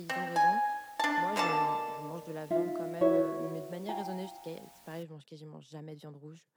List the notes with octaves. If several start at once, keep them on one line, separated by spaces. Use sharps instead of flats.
C4
G#5
D4 A5
B2 D3 A#3 A5
D#4 F4 E5 F5
E4 F#4 B4 C#5
F5 G5 G#5 A#5